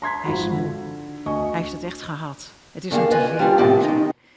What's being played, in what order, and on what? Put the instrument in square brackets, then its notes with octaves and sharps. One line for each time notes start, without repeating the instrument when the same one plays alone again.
[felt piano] A#5 C6 G#6 B6
G#1 F3 F#4 B5
D3
D2 D#5 G#5 C#6
[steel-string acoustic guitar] G2 D3 A#3 G#4 F5
F4 B4 D#5 G#5
G3 D4 F4
A2 D#3 C4 G4
D#3 D#4